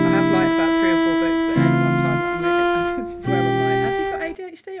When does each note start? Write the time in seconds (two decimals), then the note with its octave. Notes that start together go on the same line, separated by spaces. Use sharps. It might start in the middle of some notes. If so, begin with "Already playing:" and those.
Already playing: C3 F3 A#3 D4 E4 G4
1.56 C#3 E3 A3 C4 F4
2.42 F4
3.25 B2 G#3 C#4 F4 G4